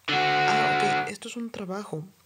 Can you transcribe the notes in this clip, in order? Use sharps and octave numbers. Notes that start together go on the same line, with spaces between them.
D3 F#4